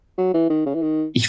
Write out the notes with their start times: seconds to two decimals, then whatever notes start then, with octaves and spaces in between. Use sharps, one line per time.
0.18 F#3
0.34 E3
0.50 D#3
0.66 C#3
0.75 E3
0.82 D#3